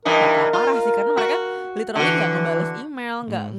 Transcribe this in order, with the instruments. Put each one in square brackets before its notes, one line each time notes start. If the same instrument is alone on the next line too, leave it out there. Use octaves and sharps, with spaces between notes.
[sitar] G2 E3 D#4 [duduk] A#4
[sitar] F4
F#4
[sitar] D3 F#4 [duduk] E3